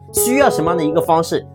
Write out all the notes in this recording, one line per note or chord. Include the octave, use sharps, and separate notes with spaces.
G#4
B4
B4